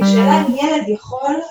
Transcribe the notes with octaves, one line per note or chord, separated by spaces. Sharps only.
G3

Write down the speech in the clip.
השאלה אם ילד יכול...